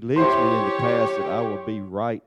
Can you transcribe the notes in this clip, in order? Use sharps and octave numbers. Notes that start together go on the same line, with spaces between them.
E4 G4 C5 C#5 C6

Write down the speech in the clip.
leads me in the paths that I will be right